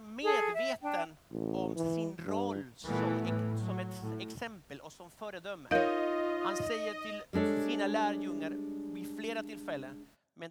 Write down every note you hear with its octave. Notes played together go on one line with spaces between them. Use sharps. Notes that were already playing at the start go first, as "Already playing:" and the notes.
G#4 A4
E5
D4 G5
A1
E3
G2
A#2 E3 G3 A3 B3
A2 E3
F#3
A2
D#4 F4 A#4 C#5 D#5 F5
G3 G#3 D4 A4 C#5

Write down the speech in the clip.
medveten om sin roll som, som ett exempel och som föredöme. Han säger till sina lärjungar vid flera tillfällen, men